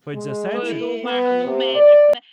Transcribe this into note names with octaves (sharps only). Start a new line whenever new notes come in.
G#3
E4
B3
C3
D5